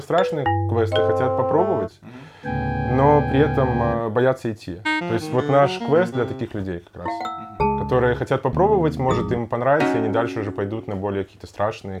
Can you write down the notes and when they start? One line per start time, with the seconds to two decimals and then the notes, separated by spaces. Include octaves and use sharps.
0.18 B4
0.46 G2
0.92 C4 A4 D#5
1.58 A3
2.45 D2 A2 C#3 B3 G5 G#5
4.85 D#4
5.01 F3
5.20 D#3
5.38 D3
5.62 F#3
5.80 A#3
5.94 A#2
6.12 C3
7.06 E4 F5
7.21 F#5 E6
7.60 C#2 F#3 G#3 G#4 A5
8.53 D#2 C3
9.09 A1 F2 G#2 E4 G#4 D#6
9.80 C#4 D#4 F#4 G#5 A#5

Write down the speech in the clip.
страшные квесты, хотят попробовать, mm-hmm. Но при этом боятся идти. То есть вот наш квест для таких людей как раз. Mm-hmm которые хотят попробовать, может им понравится, и они дальше уже пойдут на более какие-то страшные